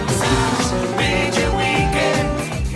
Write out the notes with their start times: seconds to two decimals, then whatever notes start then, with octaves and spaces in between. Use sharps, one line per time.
0.11 G3
0.31 C3
0.52 B3
0.72 F#3
0.92 G4
1.12 F#3
1.32 F#3
1.53 G4
1.73 G4
1.93 D4
2.14 D4